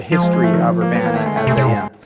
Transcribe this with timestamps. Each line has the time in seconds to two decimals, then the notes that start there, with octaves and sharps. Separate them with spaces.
0.12 F3
0.22 G#3
0.33 G#3
0.44 A3
0.53 D#3
0.81 A#3
0.95 F#3 B3
1.05 E3 A#3
1.16 D#3 A3
1.26 D3 G#3
1.36 C#3 A3
1.47 C3
1.51 G#3
1.57 C3
1.64 A#2 G#3